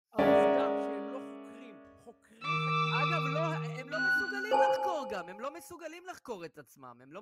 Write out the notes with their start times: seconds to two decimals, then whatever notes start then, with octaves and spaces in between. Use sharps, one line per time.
0.19 G#3 C#4 A#4 D5 E5 F#5
2.42 D#3 D6 E6
3.92 C4 F#6
4.51 C5 G#5 A5